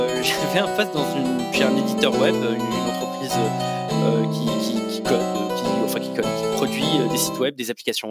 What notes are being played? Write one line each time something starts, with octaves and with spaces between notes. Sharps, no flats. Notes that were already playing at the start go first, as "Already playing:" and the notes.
Already playing: E3 B3 D#4
D#5
A4
G4
F#3 B3 D#4
F#4
E3 G3 B3
F#4
G4
A2 G3 C4 D#4 G4
A4
B2 A3 E4 B4
A4
B4
B4
F#3 C4 D#4 C5
D#5
C5
C3 F#3 B3 D#4 D#5
E5
D#5
D#3 A3 C4 E4
A2 G3 D#4 C5
A4
F#3 C4 D#4 F#4
E5
C5
B4
C3 E3 G3
A2 E3 A3 A4
A4
G4
G4
D#3 G3 C4 E4 A4
B4
C5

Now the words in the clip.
j'avais un poste dans une, chez un éditeur web, une entreprise qui, qui, qui, code, qui, enfin qui code, qui produit des sites web, des applications